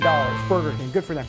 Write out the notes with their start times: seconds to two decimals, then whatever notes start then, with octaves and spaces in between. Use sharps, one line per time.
0.02 A2 C5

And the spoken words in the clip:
Burger King, good for them.